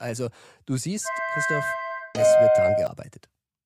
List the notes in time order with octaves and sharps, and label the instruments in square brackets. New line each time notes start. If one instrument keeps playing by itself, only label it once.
[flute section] E5 C6 G6
[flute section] C5 F5 F#5 [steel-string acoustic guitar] D#5